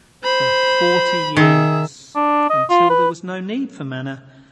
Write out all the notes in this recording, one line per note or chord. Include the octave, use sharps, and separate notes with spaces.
C5 B5
D#3 G#4 E5
D4
D#5
F4
B4